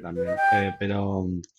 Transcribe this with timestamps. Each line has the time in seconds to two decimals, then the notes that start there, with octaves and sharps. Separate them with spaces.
0.16 B4
0.27 D#5
0.37 G5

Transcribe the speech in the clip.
también, eh, pero